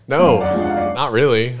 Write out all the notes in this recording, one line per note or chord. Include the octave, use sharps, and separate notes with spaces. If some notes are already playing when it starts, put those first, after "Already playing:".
F#2 C#5 F5
D5 F#5
F3 G#3 D4
F#5
F5
D5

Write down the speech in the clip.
No, not really.